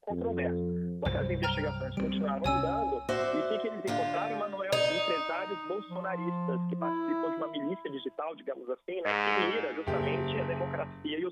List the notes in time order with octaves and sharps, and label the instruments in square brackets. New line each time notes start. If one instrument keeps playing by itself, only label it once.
[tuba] F2
[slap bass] C2 G2 F#3 [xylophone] C5
[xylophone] G5 A#5 F6
[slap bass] G3 A3 C4 [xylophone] D7
[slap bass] C2 C#4 [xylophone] C#5 G#5 E6
[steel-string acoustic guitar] F#4 C5 D5 E5
D3 F4 G4
[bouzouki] D#4
[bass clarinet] F3
E4
[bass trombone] G#2
[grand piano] F#1 G4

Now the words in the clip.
controverso. Só que as investigações continuaram andando e o que, que eles encontraram, Manuel? Empresários bolsonaristas que participam de uma milícia digital, digamos assim, né, que mira justamente a democracia e o